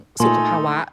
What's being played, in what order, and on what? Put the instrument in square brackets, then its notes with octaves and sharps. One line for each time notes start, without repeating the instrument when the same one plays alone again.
[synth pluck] A#2 [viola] A3 D#4 [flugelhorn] G#5 [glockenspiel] C6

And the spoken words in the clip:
สุขภาวะ